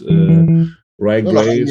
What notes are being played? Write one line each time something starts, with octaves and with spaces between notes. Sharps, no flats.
E3
E3
E3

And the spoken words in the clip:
Äh, Ryan Ja, nach einem Graves.